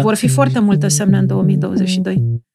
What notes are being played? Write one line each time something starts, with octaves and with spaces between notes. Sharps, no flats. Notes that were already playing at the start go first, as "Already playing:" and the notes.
C3
D3
C3
D3
F#3
A#2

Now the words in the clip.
Vor fi foarte multe semne în 2022. Sunt